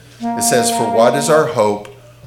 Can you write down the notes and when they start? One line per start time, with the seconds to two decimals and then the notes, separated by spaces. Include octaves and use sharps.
0.20 A#3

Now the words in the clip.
It says, "For what is our hope